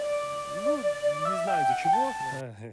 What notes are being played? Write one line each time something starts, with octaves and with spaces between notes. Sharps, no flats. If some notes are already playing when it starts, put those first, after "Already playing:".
Already playing: D5
E5
G5
G5
F#5
G5
A5
A5